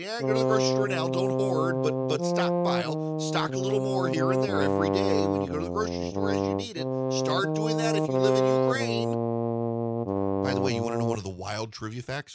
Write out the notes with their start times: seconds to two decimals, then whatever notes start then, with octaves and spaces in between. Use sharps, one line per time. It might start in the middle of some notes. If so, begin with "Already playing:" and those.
0.21 C3
0.87 C3
2.19 F3
2.84 D#3
3.49 C3
4.16 C3
4.48 G2
5.46 F2
6.12 G2
6.77 C3
7.43 D#3
8.08 C3
8.75 A#2
10.06 G2
10.70 A#2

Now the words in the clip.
yeah, go to the grocery store now. Don't hoard, but, but stockpile, stock a little more here and there every day when you go to the grocery store as you need it. Start doing that if you live in Ukraine. By the way, you want to know one of the wild trivia facts?